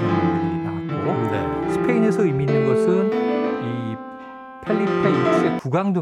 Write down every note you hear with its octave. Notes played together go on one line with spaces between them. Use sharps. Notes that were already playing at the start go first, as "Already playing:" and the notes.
Already playing: D3 F3 C4
E3
D3
C3
C3
D3
E3
G3
F3
G3
A3
B3
D4
C4
F3
G3
F3
D3
F3
E4
B3